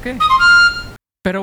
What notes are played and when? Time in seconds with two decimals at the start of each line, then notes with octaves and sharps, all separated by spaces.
0.20 D#6
0.29 C6
0.39 F6